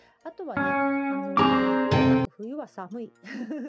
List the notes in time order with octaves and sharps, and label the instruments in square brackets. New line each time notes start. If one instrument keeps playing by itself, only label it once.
[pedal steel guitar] C#4
[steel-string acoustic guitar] C4 D4 G#4 [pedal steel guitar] C5 A#5 D6
[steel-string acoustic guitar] C3 A4 G5